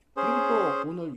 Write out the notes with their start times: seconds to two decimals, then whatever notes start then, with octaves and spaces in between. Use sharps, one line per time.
0.17 C#4 G#4 C5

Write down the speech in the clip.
그리고 또 오늘